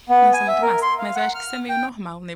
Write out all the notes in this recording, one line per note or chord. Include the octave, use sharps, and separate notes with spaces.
B3
G#5
E5
A#4
C6
F5
F#5
F6
G5